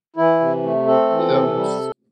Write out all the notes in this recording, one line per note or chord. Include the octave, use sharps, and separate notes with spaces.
E3 E4
C3
A3
C4 A4
E3
C3
G3